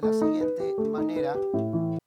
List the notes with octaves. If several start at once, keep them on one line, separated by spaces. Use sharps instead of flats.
A3
D#4
B4
G4
A3
D#4
B4
G4
A2
E3